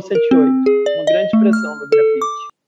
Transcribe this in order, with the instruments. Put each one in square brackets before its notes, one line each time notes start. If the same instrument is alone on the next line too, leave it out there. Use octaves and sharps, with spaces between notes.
[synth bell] A#4
C4
G#4
D5
D#5
A3
F6
A4
D6